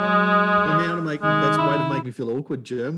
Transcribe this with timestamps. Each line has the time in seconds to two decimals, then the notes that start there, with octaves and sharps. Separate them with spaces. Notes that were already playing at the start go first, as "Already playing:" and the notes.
Already playing: F#3 G#3
1.22 D#3 G#3
1.58 E4